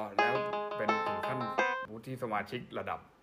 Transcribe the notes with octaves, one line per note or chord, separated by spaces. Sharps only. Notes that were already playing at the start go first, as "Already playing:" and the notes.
G#3 G#4
G#3
G#3
G#3
C4 A4
G#3
G#3
C4
B3 C5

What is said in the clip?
แล้วเป็นถึงขั้นวุฒิสมาชิกระดับ